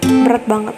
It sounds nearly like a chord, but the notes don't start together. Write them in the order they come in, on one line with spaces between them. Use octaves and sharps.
C4 G4 A4